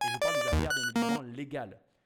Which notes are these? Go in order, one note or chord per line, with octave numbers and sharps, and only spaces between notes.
G#5
D5
D#2
F#6
A#3